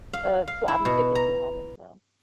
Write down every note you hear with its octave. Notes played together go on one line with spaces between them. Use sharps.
F5
F5
E4
B2
A#5